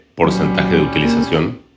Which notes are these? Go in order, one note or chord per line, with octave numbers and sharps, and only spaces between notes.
A#2 F#3 G3 C#4
A#3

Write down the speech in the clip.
porcentaje de utilización